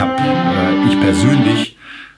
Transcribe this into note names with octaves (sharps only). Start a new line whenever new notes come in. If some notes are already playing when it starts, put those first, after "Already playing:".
Already playing: C4
D3
F3
G3
D4
G3
A3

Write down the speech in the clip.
habe äh, ich persönlich